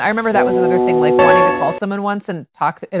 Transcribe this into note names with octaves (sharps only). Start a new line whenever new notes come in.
B2 B4
D4 F4 C#5 A5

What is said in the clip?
I remember that was another thing, like wanting to call someone once and talk it